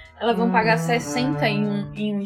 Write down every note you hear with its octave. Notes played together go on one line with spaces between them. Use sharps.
F#3
E3
D3